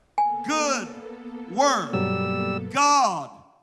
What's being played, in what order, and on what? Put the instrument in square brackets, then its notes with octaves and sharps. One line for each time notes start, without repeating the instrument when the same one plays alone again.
[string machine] A#3 B3 A4 [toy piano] G#5
[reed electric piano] G2 B2 F#3 [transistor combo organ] G3 E6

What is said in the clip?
Good word. God